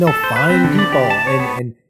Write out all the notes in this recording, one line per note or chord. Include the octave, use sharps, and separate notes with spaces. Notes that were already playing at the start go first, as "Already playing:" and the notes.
A4
C5
B4
C4
D3
D5
G4
A5
C#5
B3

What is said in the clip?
know fine people, and and